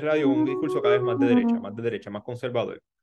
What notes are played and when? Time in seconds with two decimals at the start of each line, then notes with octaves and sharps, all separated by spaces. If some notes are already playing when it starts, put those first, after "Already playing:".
0.11 D#4
0.23 C#4
0.34 D#4
0.46 F#4
0.64 F#4
0.81 G#4
0.99 F#4
1.17 C#4
1.28 B3
1.41 A#3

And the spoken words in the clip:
radio con un discurso cada vez más de derecha, más de derecha, más conservador,